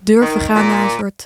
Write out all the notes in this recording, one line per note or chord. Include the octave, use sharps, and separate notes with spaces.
D#3
A#2